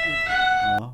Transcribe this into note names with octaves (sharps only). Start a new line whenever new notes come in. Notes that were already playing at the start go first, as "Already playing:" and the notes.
Already playing: E5
F#5